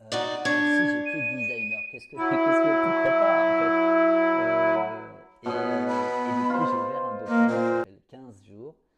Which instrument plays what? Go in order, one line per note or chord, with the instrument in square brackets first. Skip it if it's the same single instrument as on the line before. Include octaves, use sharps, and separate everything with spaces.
[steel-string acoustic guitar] D#4 F#4 D5
[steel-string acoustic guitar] D4 C#5 [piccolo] G#6
[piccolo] D#7
[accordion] F#3 E4
[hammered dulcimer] B2 D#5 [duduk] B3 [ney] C#5
[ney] B5
[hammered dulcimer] F4 C5
[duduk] A#3 [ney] D#5
[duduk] A#2 [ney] C5